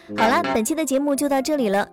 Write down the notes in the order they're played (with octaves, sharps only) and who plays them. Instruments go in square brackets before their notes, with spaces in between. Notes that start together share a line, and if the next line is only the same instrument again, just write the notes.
[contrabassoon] G#2
[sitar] C3
[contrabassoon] G#2
[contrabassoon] F#2 [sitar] C3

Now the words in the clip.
好了，本期的节目就到这里了。